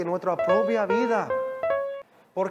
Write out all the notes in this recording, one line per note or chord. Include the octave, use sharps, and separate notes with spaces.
E5
C#5
A#4
C5
E5
C#5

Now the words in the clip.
en nuestra propia vida. ¿Por